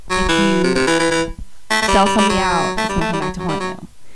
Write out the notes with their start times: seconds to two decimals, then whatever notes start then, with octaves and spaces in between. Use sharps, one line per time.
0.10 F#3
0.28 E3
0.64 C3
0.75 C3
0.87 E3
1.00 E3
1.11 E3
1.70 A3
1.82 A3
1.88 G3
2.06 G3
2.18 G3
2.30 F#3
2.77 A3
2.89 G3
3.01 A3
3.13 G3
3.22 F#3
3.39 F#3
3.48 G3
3.60 F#3